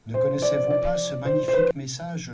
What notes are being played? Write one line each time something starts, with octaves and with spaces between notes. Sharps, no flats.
C5
D5
D5
C5
C5
B4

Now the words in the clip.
Ne connaissez-vous pas ce magnifique message?